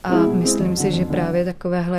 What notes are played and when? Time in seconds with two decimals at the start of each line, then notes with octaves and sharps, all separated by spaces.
0.08 G#3 C4 E4 G#4
0.25 B2
0.43 G#3 C4 E4 G#4
0.60 F2
0.77 D3 F#3
0.93 F2
1.10 D3 F#3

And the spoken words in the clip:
a myslím si, že právě takovéhle